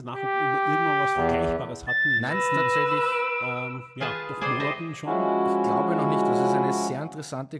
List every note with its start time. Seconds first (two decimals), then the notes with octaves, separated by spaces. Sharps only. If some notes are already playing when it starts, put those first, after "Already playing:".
0.14 G4
1.15 E2
1.87 A6
2.30 B4 E6 A#6
3.12 D7
4.00 F4 G#4 B4 G#5 A5
4.41 G#4 C5 D5 G5
4.60 G4 C5 D#5 E5
5.06 F3 G#3 C#4 E4 F#4